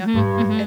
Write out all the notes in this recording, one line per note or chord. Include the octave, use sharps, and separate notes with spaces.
G2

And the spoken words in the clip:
ju. Mhm, mhm.